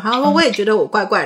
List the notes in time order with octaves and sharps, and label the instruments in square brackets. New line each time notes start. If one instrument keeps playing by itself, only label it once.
[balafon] G3